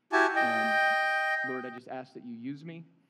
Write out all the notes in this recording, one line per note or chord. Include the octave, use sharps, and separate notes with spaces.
E4 F#4 G4 G#5 A5
D#5 G5